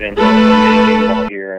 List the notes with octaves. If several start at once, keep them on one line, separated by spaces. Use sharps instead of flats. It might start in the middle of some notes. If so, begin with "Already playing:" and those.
A3 A4 B4